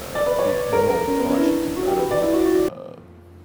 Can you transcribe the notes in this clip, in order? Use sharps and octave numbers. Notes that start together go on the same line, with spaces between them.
D5
B4
C#5
A#4
A#4
C#4
B3
C#4
E4
D4
F#4
G4
B4
D5
E4
F#4
F#4